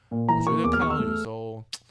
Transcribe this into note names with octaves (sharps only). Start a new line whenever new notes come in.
A#2
E3 A#5
A#3 C#6
E2 D6
F6
E2 C#6
E6
A3